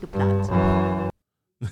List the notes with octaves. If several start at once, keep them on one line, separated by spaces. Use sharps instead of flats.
G2
F#2 E3